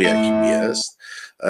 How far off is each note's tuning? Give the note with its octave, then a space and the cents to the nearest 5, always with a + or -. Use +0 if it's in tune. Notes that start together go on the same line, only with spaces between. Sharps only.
A3 +0 E4 +0 E5 -30